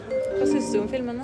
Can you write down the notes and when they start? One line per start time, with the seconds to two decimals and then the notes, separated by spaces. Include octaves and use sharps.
0.11 C5
0.21 D5
0.31 G4
0.41 D4
0.51 A#3